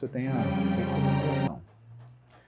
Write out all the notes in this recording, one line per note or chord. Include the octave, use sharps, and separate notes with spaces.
F2 C#3 G3 G5
A#5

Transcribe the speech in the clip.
você tenha recomendação.